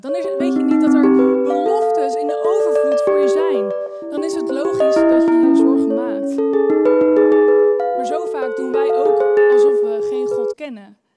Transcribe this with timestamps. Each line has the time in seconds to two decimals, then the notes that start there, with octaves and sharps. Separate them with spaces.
0.09 C#5
0.24 G4
0.40 C4
0.56 D#4
0.71 D#4
0.87 C4
1.03 G4
1.19 B4
1.34 G4
1.50 F5
1.66 A4
1.82 F5
1.97 F5
2.13 A4
2.29 D5
2.45 A4
2.60 D5
2.75 D5
2.92 D5
3.07 G4
3.23 G4
3.39 B4
3.55 D5
3.71 D5
3.86 D5
4.02 E4
4.18 G4
4.33 E4
4.49 C5
4.65 G4
4.80 D#5
4.96 E4
5.12 E4
5.28 E4
5.43 C#4
5.59 A4
5.75 E4
5.90 C#5
6.07 C#4
6.23 C#4
6.38 A4
6.53 G#4
6.70 D#4
6.86 B4
7.01 D#4
7.17 G#4
7.32 G#4
7.48 B4
7.64 B4
7.80 F5
7.95 F#4
8.11 A4
8.27 A4
8.42 C5
8.59 F#4
8.74 A4
8.90 F5
9.05 G#4
9.20 C5
9.37 G#4
9.52 G#4
9.69 G#4
9.84 G#4
10.00 G#4
10.15 G#4
10.31 B4